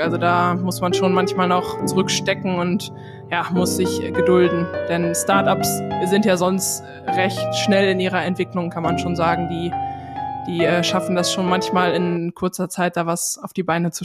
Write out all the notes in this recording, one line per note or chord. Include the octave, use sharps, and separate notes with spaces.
A#2 F3 G#3 C4 G#4
G4
G#4
G#4
A4
G2 D3 F#3 A3 C4 A4
F#2 D#3 G#3 B3 A#4
A#4
B4
C#5
D5
D5
G2 D3 G3 C4 E5
F5
G#5
A#2 F#3 A#3 G5
D#5
D#5
F2 C#3 F#3 F5
F#5
G5
G#5
A2 E3 A3 E5
D#5
C#5
A4
G#4